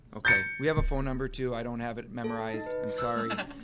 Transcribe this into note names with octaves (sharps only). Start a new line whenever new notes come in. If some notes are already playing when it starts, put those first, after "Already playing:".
G6 A6 C#7
A4
D#4
B4
E6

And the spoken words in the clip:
Okay, we have a phone number too. I don't have it memorized. I'm sorry.